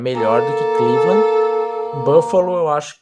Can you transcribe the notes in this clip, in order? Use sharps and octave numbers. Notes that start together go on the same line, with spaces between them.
A#3 A4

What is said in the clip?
melhor do que Cleveland. Buffalo, eu acho